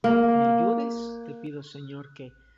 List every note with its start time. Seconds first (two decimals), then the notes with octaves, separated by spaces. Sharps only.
0.04 A#3